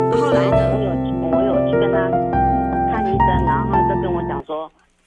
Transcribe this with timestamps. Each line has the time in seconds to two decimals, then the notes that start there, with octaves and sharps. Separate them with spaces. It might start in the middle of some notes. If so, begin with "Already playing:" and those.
Already playing: C3 F3 A4
0.12 C3 A#4
0.32 C3 D5
0.52 C2 E5
0.73 C4
0.93 C4
1.12 F3
1.32 C4 E5
1.52 C3 D5
1.73 F3 A#4
1.93 C3 E5
2.13 F3 F5
2.33 C2 G5
2.53 C3
2.73 F3 G5
2.93 A3 G5
3.13 C2
3.20 A#5
3.33 C2
3.47 A#5
3.54 A3
3.73 F3 A5
3.94 F3
4.13 F3